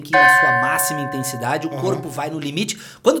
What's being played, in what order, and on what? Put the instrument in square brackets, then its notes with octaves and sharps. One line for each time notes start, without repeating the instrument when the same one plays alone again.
[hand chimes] C#5 F#5 C6 G6 A6 C#7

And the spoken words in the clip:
que ir na sua máxima intensidade, o Aham. corpo vai no limite. Quando